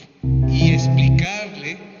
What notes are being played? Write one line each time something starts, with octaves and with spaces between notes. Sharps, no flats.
C2
C3
C3 E3
C3
C2